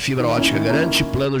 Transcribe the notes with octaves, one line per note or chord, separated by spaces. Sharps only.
D#3
A#3 C#4 E4
D#3
A#3 C#4 E4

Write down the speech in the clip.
fibra ótica garante, plano